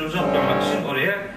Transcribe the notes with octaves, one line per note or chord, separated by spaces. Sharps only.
A1 G2 D3 C4 C#4